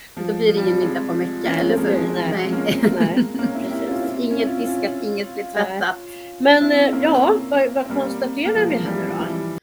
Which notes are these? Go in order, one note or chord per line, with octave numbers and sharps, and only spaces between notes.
F3
F3
G3
F3
G#3 C4
A#3 C#4
G#3 C4
F3
F3 G#3
G#3 C4
G#3 C4
A#3 C#4
C4
A#3
G#3 C4
A#3 C#4
C4 E4
E4 G4
C#4 F4
C4 E4
C#4
E4
C#4 F4
C#4 F4
C4 E4
C4
A#3 C#4
C4
G3 A#3
A#3
F3 G#3
E3 G3
F3
E3 G3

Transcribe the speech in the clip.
Då blir det ingen middag på en vecka. Nej, eller så, blir- nej. nej. Nej, precis. inget diskat, inget blir tvättat. Men eh, ja, vad, vad konstaterar vi här nu då?